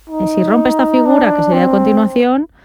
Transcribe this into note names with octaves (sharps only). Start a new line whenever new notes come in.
D#4
D4
C4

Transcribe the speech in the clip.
eh, si rompe esta figura, que sería a continuación,